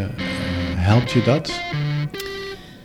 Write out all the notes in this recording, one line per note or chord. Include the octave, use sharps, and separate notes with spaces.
F#2 C4
F#2 B2
D#3 C5
F4 F5
D3
G4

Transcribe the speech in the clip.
Uh, helpt je dat?